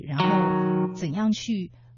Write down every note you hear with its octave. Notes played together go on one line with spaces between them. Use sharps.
D#3 F#3